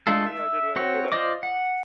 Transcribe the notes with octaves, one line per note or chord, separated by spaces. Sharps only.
G#3 A3 D4 F4 A4
E5
C4 F#4 C#5
F4 C5 D5 D#5 D6
F#5